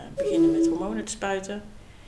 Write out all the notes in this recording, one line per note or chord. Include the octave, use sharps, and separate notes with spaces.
C#5
G#4
E4